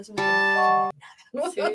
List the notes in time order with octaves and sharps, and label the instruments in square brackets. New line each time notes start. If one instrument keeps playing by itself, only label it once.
[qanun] G3 [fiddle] A5
[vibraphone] D#5 F#5 C#6